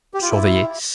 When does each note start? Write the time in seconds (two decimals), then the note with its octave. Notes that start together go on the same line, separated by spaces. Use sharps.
0.14 G4
0.22 F4
0.30 E4